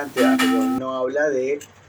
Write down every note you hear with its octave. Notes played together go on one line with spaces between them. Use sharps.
C4
C4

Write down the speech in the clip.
ante, ante todo. No habla de